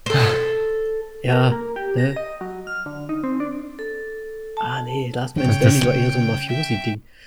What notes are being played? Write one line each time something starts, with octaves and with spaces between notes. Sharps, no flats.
A4 C5
A#4
A#3
G4
A#6
D#5
F#3
F6
D3
D#4
C4
D4
A4
A5
C#3 C#5 G5
E5 G5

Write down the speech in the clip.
ja, ne? Ah, nee, Last Man Das- das- Standing war eher so ein Mafiosi-Ding.